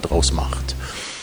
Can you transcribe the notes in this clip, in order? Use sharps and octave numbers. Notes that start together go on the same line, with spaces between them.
C2 F4